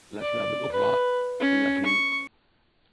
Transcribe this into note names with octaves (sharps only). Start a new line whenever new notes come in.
D5
B4
C#4
C#6